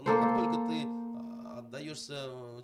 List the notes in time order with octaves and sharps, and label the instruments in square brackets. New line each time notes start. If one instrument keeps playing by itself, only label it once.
[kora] A#3 A4 C5